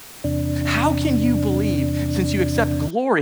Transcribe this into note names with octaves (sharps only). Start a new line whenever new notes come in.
E2 C3 D4